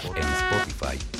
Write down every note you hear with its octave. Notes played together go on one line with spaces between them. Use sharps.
F#4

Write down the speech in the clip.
en Spotify,